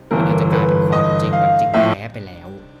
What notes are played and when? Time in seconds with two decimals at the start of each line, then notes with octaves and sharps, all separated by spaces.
0.11 G1 G2 E3 A#4
0.52 B4
0.92 D#5
1.33 F5
1.74 A2 F3 E5